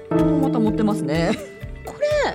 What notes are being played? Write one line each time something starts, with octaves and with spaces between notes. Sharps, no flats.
E3 D#4 A4 E5